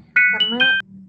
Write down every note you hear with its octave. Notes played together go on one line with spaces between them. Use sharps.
F#6 B6 C#7 D#7
F#7
G6 D#7 G7